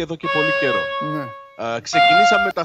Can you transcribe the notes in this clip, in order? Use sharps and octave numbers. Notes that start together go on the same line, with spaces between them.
C#5
F5